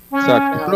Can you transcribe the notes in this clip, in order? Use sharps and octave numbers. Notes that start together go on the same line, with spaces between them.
C#4